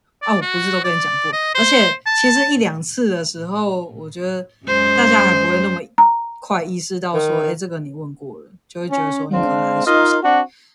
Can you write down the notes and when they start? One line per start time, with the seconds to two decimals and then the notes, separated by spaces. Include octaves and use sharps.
0.22 D5
0.42 F#4
0.84 D5
1.33 D#5
1.55 C5
2.06 A5
4.66 F#2 G#3 C5
5.98 A#5
7.14 D#3
8.90 C#4
9.34 G#3 C4 D4 F5
9.86 D#4 F4 A#4 D#5
10.22 C4 D4 F#4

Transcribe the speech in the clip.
啊，我不是都跟你讲过，而且其实一两次的时候，我觉得大家还不会那么快意识到说，哎，这个你问过了，就会觉得说你可能还是熟悉。嗯、